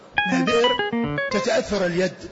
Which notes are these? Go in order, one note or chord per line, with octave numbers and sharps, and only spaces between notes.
G#5
C4
D#5
B5
G#4
A#3
D3
C#5
C5